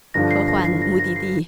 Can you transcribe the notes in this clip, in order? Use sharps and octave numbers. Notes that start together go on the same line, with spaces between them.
G1 G2 D3 F3 D4 A#6
C7
A#6
C7
A#6
A#6
C7